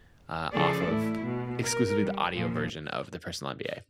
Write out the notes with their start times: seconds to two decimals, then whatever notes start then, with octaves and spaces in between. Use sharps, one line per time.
0.53 C#3 E3 F3 G#4 A4 D5
0.89 A2 A3 E4
1.23 B2
1.63 A#4
1.97 G3
2.36 A#2 F3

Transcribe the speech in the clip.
uh, off of exclusively the audio version of the Personal MBA.